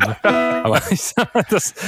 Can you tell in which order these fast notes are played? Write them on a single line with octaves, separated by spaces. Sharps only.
E4 B3 E5